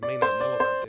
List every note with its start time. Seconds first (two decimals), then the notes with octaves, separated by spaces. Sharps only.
0.03 D5
0.22 C5
0.41 D5
0.60 C5